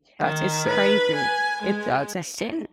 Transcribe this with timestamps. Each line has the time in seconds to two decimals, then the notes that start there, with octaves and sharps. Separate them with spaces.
0.23 D#3
0.67 B4
1.16 G#5
1.62 G#3